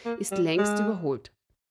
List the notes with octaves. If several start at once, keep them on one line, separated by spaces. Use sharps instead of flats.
A#3
G3
G#3